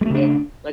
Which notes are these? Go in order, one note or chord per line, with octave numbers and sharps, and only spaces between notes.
C#3 G#3 A3 D4